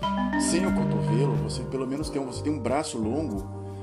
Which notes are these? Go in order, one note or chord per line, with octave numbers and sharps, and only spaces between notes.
G3 B5
B3
D4
G3
G3
D3
D3
D3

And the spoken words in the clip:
sem o cotovelo, você pelo menos tem um, você tem um braço longo.